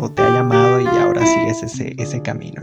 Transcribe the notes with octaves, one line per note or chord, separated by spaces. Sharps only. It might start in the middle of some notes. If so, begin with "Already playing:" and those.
G4
G4
F4
E4